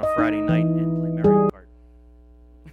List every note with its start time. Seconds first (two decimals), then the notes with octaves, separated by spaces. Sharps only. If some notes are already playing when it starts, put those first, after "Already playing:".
0.03 D#5
0.18 D#4
0.49 E3
1.24 G3 G#4